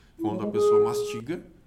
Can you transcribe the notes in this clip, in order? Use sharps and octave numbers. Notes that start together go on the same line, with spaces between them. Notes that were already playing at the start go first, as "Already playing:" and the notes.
E4
F#3
G#3
G#4